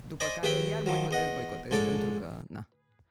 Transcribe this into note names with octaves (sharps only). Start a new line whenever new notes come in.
C5 D5 D#5 G#5 B5
D#2 G#4 B4 E5 G5 B5
D#3 F3 F#3
E2 D#5 F#5
A#1 G#2 A4 C#5 D5